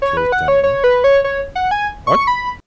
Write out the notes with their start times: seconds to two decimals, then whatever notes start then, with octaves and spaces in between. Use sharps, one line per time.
0.02 C#5
0.17 B4
0.32 F#5
0.48 C#5
0.63 C#5
0.84 B4
1.04 C#5
1.24 C#5
1.55 F#5
1.71 G#5
2.07 C#6
2.27 B5